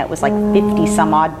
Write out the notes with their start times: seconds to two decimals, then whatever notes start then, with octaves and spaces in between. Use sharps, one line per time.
0.22 G#3